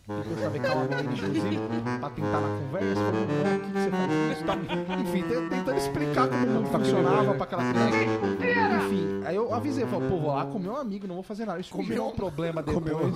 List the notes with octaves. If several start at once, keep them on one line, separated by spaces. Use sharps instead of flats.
G#2
A2
A2
G#2
B2
C3
C#3
B2
G2
G#2
A2
A#2
B2
G#2
G2
G#2
A2
D3
G3
G3
F#3
D#3
E3
F3
F#3
F3
E3
E3
F#3
C#3
D3
C3
B2
C3
C#3
C3
B2
A#2
A2
A2
G2
F#2
G2
G#2
A2
B2
C3
C#3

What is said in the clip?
Tentou chavecar uma menina, inclusive, pra tentar na conversa. Falou, meu, não é aqui que você faz isso e tal. Enfim, te- tentando explicar como o mundo Tá funcionava né? pra aquela criança. Enfim, aí eu avisei, falei, pô, vou lá comer um amigo, não vou fazer nada. Isso comeu um problema depois.